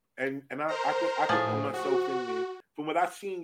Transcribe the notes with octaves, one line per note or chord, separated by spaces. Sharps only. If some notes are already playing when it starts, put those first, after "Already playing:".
A#4 C5 A#5
A2 F3 G#4
F#4